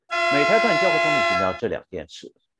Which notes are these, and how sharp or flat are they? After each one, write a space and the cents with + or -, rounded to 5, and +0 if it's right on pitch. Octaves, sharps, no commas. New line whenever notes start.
F4 +0 E5 +45 G#5 +0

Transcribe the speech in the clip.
美台断交和中美建交这两件事，